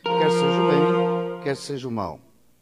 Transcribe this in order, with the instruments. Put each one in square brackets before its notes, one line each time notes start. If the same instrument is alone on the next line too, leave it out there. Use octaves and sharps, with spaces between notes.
[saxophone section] F3 [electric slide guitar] A#4